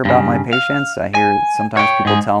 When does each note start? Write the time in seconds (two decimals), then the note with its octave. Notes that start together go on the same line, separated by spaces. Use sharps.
0.05 G2 C#3
0.53 F5
1.15 G#5
1.77 C#5 G5
2.05 G#2 G#4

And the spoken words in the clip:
about my patients, I hear sometimes people tell